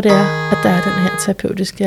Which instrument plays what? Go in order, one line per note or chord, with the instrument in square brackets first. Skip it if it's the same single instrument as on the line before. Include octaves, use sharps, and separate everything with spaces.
[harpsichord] D#3 B5 [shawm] G#4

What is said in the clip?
det er, at der er den her terapeutiske